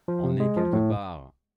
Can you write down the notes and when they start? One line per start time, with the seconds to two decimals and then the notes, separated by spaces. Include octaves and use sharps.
0.08 F3
0.24 C3
0.40 G#3
0.57 F3
0.73 A2